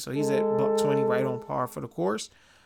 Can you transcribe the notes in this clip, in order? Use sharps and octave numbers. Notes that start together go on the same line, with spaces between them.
G#3 A4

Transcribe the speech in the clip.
So he's at buck 20, right on par for the course.